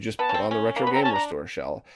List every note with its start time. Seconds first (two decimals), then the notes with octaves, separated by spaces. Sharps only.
0.19 B3 A5
0.29 C#4
0.34 C4
0.51 C#4
0.76 A#3
0.83 B3 B5
0.93 C4 A#5
1.03 C#4 A5
1.13 D4 A#5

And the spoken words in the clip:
just put on the Retro Game Restore shell.